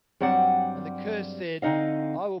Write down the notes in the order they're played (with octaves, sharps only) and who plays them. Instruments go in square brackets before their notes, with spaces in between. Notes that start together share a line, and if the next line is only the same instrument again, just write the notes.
[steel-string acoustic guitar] G2 F#3 G3 C4 D5 F#5
D3 C4 D#4 D#5 F5